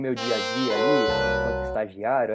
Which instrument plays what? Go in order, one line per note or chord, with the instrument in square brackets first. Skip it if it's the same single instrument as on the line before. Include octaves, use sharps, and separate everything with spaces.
[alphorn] A#3 [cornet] C4
[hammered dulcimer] F#3 C6 [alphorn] A4 [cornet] B4 [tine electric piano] C#5 C7
[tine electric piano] C2 A5 F#6 [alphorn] A#3